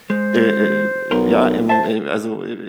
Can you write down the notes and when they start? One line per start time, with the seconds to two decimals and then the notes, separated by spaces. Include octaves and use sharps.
0.10 G#3 C5
1.11 B1 A#4 C6
1.69 C5 E5 A5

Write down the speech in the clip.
äh, äh ja, im, also,